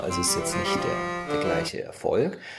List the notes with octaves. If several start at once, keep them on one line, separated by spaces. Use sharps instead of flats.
C4
G3
E3
F3
G3
F3
D3
E3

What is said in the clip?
also ist jetzt nicht der, der gleiche Erfolg,